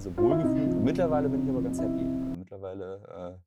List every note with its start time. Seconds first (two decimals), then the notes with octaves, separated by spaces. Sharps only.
0.18 F4
0.31 E4
0.43 C3 D#4
0.66 F3
0.88 C3
1.12 C3
1.33 C3
1.56 F3
1.78 C3 E4
2.01 C3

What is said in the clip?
so wohl gefühlt. Und mittlerweile bin ich aber ganz happy. Also mittlerweile